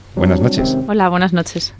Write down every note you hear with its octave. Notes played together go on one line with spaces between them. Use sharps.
F#3 G3 C4 D4
C3 D#3 G#3 C4 C#4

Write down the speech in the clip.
buenas noches. Hola, buenas noches.